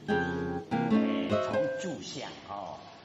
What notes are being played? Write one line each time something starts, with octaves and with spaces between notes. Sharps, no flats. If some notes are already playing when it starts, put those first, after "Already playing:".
F2 C#3 G4 G#4 G5
C3 E3 A#3
A3 C#4 D#4 F4
F#4 C5 D#5 E5
B4 C5